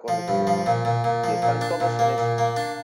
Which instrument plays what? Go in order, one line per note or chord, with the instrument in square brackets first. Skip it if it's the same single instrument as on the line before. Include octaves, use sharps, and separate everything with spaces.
[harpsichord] F3
G2
F3
A#2
A#2
A#2
F3
A#2
D4
A#2
A#3
A#2
A#3
D4